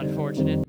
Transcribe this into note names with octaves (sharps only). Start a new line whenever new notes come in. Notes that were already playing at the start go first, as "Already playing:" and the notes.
Already playing: D3 G3 C4 D#4
F2 D#3 G3 C4